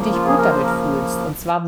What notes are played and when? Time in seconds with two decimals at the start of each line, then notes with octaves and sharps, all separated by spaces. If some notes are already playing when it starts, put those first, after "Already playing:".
Already playing: C#3 F3 A#3
0.13 F4
0.26 G#4
0.38 A#4
0.50 C5
0.63 A#4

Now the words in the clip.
dich gut damit fühlst. Und zwar,